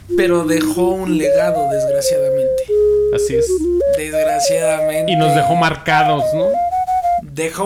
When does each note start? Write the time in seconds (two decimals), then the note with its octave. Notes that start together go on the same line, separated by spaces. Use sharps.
0.10 F4
0.42 D#4
0.75 F4
1.07 D#4
1.24 C#5
1.39 D#5
1.55 F5
1.71 D#5
1.88 C#5
2.03 C5
2.69 G#4
3.32 A#4
3.48 F#4
3.59 D#4
3.64 F4
3.81 C#5
4.13 D#5
4.29 F5
4.45 C#5
4.61 D#5
4.78 D#5
4.94 D#5
5.10 F5
5.90 F#5
6.06 F5
6.18 F5
6.22 D#5
6.39 C#5
6.54 F5
6.71 F#5
6.87 F#5
7.03 F5